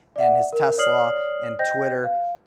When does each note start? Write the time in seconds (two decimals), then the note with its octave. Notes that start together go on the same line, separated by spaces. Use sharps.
0.16 D5 E5 F#5
0.53 A#4
0.78 C#5 D5 D#6 F6 C7 F#7
1.59 C5 D#5 G5 G6 A#6
2.04 F5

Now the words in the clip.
and his Tesla and Twitter.